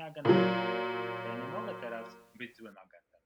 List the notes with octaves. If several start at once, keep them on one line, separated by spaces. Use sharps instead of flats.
A#2 F#3